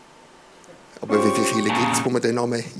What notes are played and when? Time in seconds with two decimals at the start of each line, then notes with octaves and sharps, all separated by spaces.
1.10 C#4 F4 G4 C5 C#6
1.69 A#2 C#3 A5 A#5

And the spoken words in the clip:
Aber wie viele Kirchen gibt es, wo man den Namen